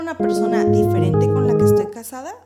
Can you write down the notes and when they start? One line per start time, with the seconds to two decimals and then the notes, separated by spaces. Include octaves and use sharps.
0.20 G#3 F4
0.36 G#3
0.51 G#3
0.67 G#2
0.83 G#2
0.98 D#3
1.13 G#2 G#4
1.29 D#3
1.45 G#3
1.60 G#2 G#4